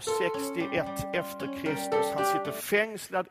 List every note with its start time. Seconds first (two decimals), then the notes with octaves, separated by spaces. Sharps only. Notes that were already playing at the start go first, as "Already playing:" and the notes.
0.07 F4 A4
0.34 C#4
0.60 G3
0.86 G3
1.13 F4
1.40 C#4
1.66 G3 A#4
1.92 G3 A4
2.18 D4 G4
2.45 A3